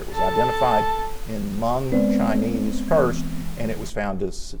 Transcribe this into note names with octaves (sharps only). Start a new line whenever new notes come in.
A4 A5
G#3 B3 C4 D5
E3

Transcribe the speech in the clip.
It was identified in Hmong Chinese first, and it was found to